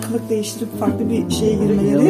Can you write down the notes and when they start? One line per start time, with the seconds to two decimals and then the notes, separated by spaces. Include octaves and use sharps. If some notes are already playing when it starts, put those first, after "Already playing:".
Already playing: A2 A3
0.73 G#2 G#3
0.87 G2 G3
1.02 F2 F3
1.16 F2 F3
1.31 E2 E3
1.45 D#2 D#3
1.60 D2 D3